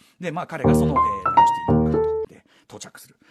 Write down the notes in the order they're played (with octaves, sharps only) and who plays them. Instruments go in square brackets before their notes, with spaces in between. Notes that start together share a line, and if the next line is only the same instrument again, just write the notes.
[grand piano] D#2
C6
E6
A#5
D#2
A4